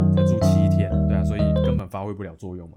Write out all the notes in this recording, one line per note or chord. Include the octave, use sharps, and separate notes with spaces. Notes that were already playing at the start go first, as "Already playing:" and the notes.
Already playing: F#2 D#3 F#3
C5
F#2 D#3 F#3 E5
D#2 D#3 G3
D#2 D#3 G3 D#5
C5
B4